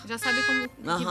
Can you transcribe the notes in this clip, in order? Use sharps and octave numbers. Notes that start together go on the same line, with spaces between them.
G#4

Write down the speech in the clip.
Já sabe como que Aham.